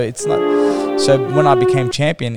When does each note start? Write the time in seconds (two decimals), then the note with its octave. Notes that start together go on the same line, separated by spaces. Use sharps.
0.24 F3 A3 D4 G#4
0.77 G4
1.31 F#4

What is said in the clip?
it's not so when i became champion